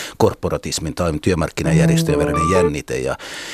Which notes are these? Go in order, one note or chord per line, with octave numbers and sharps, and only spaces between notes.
E3
D3
D6
A4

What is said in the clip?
korporatismin tai työmarkkinajärjestöjen välinen jännite ja